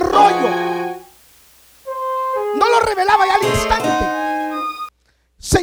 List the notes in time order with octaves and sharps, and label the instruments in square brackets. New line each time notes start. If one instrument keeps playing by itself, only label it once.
[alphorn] F3 [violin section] F#4 G5 G#5 [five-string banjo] G#4 B4 D#5
[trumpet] C5
G#4
[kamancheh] A5 C#6
[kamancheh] A3 D#5 [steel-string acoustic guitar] G#4 C5 C#5
[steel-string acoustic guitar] D#4 C5 [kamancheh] F#5
[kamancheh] G#5
D#6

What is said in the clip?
rollo. No lo revelaba ya al instante. Se